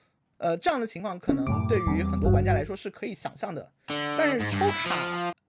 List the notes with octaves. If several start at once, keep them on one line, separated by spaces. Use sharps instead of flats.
C4 C#4
F#2 A2 C3 D6
E2 G3 C4
G#1 G2 F#4
D3
G#2
G2
E4
F3